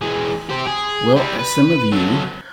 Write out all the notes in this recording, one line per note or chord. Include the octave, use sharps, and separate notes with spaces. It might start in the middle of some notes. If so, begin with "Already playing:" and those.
E3 G#3
G4 C5
G#4
G3 E4
B4
F#3 A4